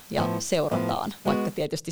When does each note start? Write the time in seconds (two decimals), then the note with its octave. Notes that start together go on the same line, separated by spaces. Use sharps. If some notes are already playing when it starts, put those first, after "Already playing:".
0.17 A2 F3 B3
0.71 A2 F3 B3
1.25 G#3 B3 F#4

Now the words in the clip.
ja seurataan, vaikka tietysti